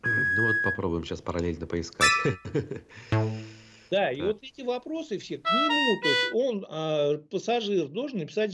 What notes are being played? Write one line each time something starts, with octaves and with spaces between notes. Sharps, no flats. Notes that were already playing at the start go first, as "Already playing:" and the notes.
G#6
D6 E6 A6 B6 D#7
A2
E5
A#5
B4